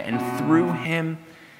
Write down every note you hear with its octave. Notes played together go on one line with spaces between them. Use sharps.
B2 F#4
B2
B2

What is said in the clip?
and through him